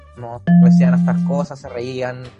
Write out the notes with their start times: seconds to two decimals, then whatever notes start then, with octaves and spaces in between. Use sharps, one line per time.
0.47 F3